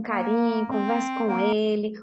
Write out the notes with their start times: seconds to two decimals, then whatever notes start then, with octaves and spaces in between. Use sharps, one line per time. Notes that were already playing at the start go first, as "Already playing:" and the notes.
0.10 A#3
0.69 C4
1.28 A#3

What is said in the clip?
carinho, converse com ele,